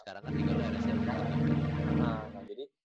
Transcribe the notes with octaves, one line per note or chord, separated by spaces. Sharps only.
E2 G#2 D3 A#3